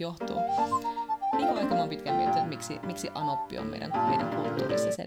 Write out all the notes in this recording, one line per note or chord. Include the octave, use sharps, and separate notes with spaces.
G3 A#3
F5
G5
A#3 D4 A5
C6
A#5
A#5
A5
G5
A3 C4 A5
F4 G5
D#4
D4
C4
G3 A#3 F5
F3 A3 G5
G2 A#2
G2
A5
A2
G5
G2 A#2 A5
A2 C3
G2 A#2
G2 A#2
A#2 D3 A#4
A2 C3 C5
A2 C3 D5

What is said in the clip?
johtuu niin kuin vaikka mä oon pitkään miettinyt, miksi, miksi Anoppi on meidän, meidän kulttuurissa se